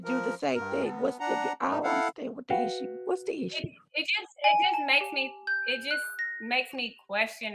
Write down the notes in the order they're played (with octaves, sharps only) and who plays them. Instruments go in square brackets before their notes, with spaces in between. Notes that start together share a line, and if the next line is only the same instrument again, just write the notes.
[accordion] F3 A#4
G2 A#4
B3
D4 F#5 A#5
A2 A3 D#4
E4 A4 F5 F#5
[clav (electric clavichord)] F#4 B4 F5 G5
[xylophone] G#5
A5
G4
G6
F#6
A#6